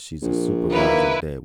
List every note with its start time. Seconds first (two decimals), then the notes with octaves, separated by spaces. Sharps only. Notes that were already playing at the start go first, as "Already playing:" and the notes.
0.22 A#1
0.71 D#3 A#3 E4 B4